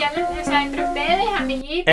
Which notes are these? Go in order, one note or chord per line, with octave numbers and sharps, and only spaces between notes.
F4
C#4
F4
G#3
C4